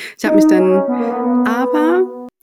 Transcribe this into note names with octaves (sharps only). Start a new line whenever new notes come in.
D#4
C#4
B3
A#3
B3